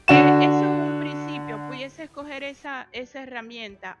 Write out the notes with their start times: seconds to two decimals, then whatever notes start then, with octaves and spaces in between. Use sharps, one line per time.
0.08 D3 F#4 E7